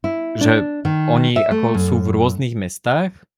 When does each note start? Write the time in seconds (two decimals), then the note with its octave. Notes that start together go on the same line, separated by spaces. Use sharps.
0.04 E4
0.41 D4
0.85 D#3
1.36 E5
1.51 A3
1.74 F#2